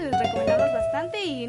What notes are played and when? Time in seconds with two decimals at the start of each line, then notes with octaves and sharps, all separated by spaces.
0.13 F#5
0.24 F5
0.36 C#5
0.47 D#5
0.59 E5